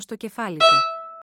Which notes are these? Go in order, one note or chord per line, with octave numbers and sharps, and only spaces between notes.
E5